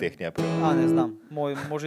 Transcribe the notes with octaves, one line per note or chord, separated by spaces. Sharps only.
A2 E3 G#3 C#4 E4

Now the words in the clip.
техния, примерно. А, не знам. Мой, може